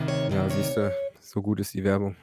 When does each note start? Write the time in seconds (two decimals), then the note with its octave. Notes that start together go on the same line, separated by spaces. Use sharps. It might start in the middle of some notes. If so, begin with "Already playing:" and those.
Already playing: D2 C3 D#3
0.08 C#5
0.29 D2 C3 D#3
0.50 C#5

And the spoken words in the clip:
ja, siehst du, so gut ist die Werbung.